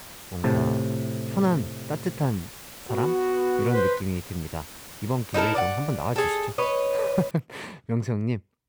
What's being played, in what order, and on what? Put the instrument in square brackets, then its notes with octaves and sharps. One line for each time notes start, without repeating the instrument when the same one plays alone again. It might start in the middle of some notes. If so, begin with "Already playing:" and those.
[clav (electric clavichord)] A2 C3 A5
[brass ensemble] B3 F#4
[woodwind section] B4 C5
[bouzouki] D#4 E4 A4 A#4
D5 E5 F#5
G#4 A4
B4 C#5 D#5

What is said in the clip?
뭔가 편한 따뜻한 사람 이런 느낌이 듭니다. 이번 기회에 그럼 한번 나와 주시죠. 명수형님,